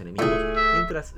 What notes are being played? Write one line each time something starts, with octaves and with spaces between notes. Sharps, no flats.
C2 A#2 A3 G#4
E5